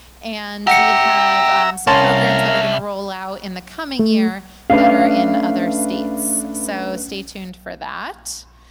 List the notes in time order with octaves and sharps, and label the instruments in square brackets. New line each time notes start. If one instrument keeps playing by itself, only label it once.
[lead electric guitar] G4 [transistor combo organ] E5 A#5 E6 [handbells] F#5 C#7
[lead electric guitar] C2 [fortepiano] C#4 A5 C6 [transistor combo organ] A#4 F5
[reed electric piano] A3
[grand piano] A3 D4 B4 [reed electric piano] C#4 [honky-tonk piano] F5